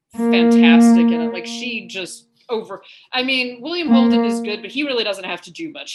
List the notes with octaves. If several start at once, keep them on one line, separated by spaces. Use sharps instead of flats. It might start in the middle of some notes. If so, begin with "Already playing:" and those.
A#3
A#3